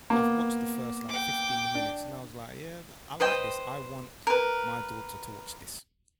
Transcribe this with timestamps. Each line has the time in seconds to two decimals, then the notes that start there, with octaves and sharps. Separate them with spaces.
0.10 A#3 B3
1.09 G5 D6
1.75 D4
3.20 B4 C5 D#5 G5
4.27 A#4 B4